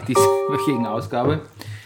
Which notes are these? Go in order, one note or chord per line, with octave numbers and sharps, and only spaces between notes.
G4 C#5 A#5 D6